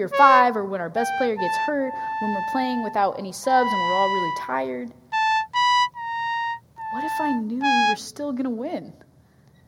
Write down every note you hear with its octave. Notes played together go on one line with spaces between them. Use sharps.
C#5
G5
A5
A5
B5
A5
B5
A#5
A5
G#5